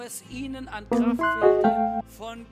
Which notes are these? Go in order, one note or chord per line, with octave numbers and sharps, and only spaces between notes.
A#3 B3
E4 C6 F#6
F#4 G#4 D#5
A3 F5 G5